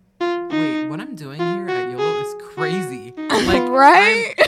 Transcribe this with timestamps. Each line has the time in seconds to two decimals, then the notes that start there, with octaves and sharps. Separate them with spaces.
0.21 F4
0.51 D#4
1.39 F4
1.69 F#4
1.99 G#4
2.58 F#4
3.18 D#4
3.47 F4